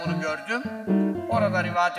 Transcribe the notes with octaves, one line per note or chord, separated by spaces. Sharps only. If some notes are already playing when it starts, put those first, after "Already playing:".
D#3 F3
G#5
A3
G3 D#4 E4 F#4 G#4 A4
E4 F4
A2 E3 G#3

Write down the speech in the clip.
bunu gördüm. Orada rivayet